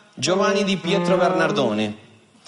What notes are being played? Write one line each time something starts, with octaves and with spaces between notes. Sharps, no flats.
G#3
G3
E3
F3
F#3
G#3